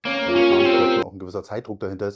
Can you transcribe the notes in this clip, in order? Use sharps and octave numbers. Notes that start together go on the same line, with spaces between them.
A#3 C#4
F4
C#4
G4
C#4
C4
A#4